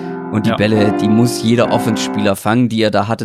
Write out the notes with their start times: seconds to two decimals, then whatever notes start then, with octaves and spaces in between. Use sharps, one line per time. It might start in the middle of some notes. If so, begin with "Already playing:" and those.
Already playing: C2 C3 F3
0.73 B2 G3 D4 F4
1.62 C2 C3 G3 C4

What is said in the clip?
Und die ja. Bälle, die muss jeder Offenspieler fangen, die er da hatte.